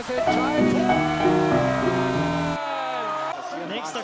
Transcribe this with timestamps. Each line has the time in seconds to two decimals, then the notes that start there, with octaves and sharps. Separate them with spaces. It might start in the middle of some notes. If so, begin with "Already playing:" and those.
0.18 E5
0.26 B1 F#5
0.58 B2 G3
0.89 D#2 F#5
1.20 D#3 F#3 G5
1.51 C2
1.82 C3 F#3
2.14 E1